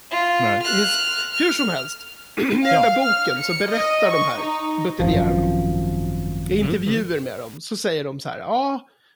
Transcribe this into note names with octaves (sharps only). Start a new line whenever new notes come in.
F4
F6 F#6
F6
F5
F6
C#7
D#5
C#6
D#4
G#1 F#2 F3